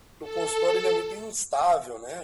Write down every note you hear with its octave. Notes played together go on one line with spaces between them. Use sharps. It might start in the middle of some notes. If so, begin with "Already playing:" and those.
A4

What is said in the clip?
o consultório ele é muito instável, né?